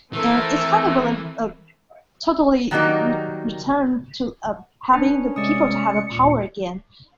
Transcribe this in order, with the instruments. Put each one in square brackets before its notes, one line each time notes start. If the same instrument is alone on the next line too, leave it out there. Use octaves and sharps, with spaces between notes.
[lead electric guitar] E3 [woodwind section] A3 [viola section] C4 A4 A#4
[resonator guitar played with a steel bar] D#3 F#3 G3 A#3 D#4
[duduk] C#4 [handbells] D4 B4
[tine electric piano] C3 G#3 A3 [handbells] D5 D#6 [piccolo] C#7
[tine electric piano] D#2 A#2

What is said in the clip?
And it's kind of a, a totally re return to uh, having the people to have the power again,